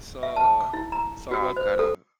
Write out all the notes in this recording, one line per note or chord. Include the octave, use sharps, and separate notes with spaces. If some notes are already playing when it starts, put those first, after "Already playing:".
E5
A5
D6
E4
A#5
F#4
C5
A4